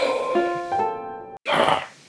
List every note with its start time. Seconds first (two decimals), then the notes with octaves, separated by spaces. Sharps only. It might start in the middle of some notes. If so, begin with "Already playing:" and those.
Already playing: C5 C6
0.35 F4
0.72 G5
0.79 A4 A5